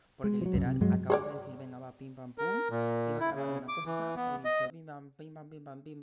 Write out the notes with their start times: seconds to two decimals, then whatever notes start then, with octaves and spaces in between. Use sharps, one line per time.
0.24 G#3
0.41 F3 F#3
0.54 C2 F#2 C#3
0.66 C3
0.81 G2 F#3 G#3
1.10 G#4 C#5 D5
2.38 A#4
2.71 A#2
3.20 E4
3.35 C#3
3.68 D6
3.86 E3
4.16 B3
4.45 D#5